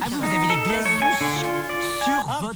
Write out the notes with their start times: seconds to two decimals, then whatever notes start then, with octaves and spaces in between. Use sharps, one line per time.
0.23 D#4
0.50 A4
0.70 A3
0.86 C#5
1.02 G#5
1.21 D3
1.36 F4
1.69 D5
2.01 G#5